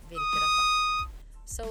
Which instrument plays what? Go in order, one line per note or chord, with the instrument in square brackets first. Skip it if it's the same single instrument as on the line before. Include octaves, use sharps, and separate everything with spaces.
[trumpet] D#6